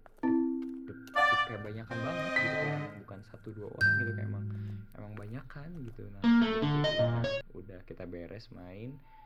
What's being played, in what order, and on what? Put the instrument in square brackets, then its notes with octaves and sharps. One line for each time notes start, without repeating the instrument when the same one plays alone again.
[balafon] C4 E4
[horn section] D5 [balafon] F5 F#5
[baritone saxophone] C4 [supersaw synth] D#5
[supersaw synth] D3 [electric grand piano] B6
[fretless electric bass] G#2 F#3 [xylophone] G6
[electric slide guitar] A#3
A3
D3
D#5
A#2
C#5